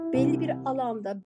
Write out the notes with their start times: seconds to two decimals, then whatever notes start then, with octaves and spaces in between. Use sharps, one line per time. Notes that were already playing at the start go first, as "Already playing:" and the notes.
Already playing: E4
0.14 C2 C3 E3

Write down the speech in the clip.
Belli bir alanda